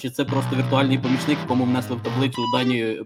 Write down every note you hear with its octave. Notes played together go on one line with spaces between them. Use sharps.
B1
E3 G3
G#2
B2 A#4
B5
G4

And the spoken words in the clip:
чи це просто віртуальний помічник, якому внесли в таблицю дані